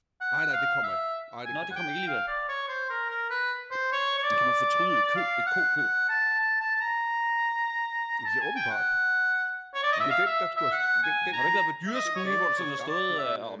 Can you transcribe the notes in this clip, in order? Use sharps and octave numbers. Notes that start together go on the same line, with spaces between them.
F#5
F5
E5
G#5
F#5
G5
F5
D5
C#5
C5
A#4
A#4
B4
C5
C#5
C#5
D5
F5
F#5
F#5
A5
A5
A5
A5
A#5
A#5
A5
G#5
G5
F#5
C#5
D5
D#5
E5
F5
E5
E5
F#5
G#5
A#5
E5
D#5
C#5
D5
C#5
C#5
D5
E5